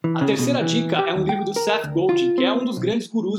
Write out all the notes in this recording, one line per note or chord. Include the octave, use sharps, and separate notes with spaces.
E3
C#3
B2
E3
G4
D#2
G5
A#4
D2
F4
C4
B1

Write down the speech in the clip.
A terceira dica é um livro do Seth Godin, que é um dos grandes gurus